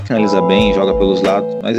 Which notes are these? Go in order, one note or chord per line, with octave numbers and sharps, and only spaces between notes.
A2 E3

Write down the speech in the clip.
que finaliza bem, joga pelos lados. Mas